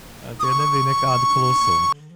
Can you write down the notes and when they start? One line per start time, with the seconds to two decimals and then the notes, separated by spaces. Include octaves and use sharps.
0.39 D#6
0.43 C#6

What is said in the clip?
tie nebija nekādi klusumi.